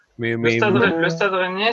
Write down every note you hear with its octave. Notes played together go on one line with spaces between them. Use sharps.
F#3
B2
A#3
F#2
E3